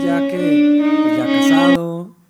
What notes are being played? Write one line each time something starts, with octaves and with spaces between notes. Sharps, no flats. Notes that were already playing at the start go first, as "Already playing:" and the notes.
Already playing: C#4
D4
D#4
C#4